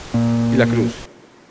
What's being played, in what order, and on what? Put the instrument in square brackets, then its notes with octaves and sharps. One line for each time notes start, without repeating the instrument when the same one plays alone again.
[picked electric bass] A#2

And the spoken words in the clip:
y la cruz.